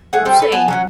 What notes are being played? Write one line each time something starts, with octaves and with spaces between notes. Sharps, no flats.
A3 G#4 F#5
G3 C4 A4
A4 B4
B3 G#5 A5
F#3 C#4 F#4